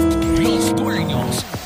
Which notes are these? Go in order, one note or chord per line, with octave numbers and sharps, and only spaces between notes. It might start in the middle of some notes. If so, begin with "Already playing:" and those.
Already playing: G#2 E3 E4
E3
E3
G#2 A#3
G#2
G#2
E2
B2